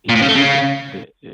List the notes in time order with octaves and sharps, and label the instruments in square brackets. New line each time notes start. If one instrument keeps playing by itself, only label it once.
[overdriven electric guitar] A#2
A2
C#3
A3
C#3